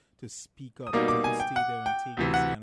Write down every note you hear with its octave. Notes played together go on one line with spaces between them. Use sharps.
D#6
B2 G3 A#3 D#4 D6
D6
G#5
G5
F#5
G5
D2 C3 E3
F#5